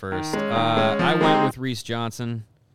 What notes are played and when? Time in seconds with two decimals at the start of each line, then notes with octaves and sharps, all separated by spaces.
0.12 D#3
0.33 G#3 C#4
0.55 D#3
0.77 G#3 C#4
0.99 F3
1.21 G#3 C4 D#4 G4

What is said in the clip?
first. Uh, I went with Reese Johnson.